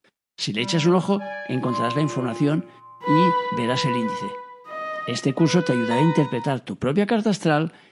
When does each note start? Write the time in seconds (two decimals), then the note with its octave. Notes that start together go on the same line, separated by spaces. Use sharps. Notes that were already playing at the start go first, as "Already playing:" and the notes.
0.58 G3
1.19 D5 G#5
1.66 A#2 C6
3.03 B4 B5
3.57 B4
4.68 D#5
5.39 B4
5.91 A#5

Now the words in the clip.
Si le echas un ojo, encontrarás la información y verás el índice. Este curso te ayudará a interpretar tu propia carta astral